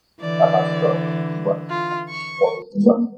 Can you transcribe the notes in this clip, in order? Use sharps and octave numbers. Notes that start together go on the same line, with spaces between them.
D3 E3 D5
F4
C#6